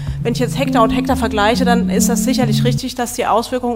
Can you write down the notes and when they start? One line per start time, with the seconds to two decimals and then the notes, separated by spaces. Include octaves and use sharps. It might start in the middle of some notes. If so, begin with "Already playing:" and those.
Already playing: C#3
0.21 E3
0.66 C4
1.10 D#2
1.54 F#3
1.99 A3
2.42 C#3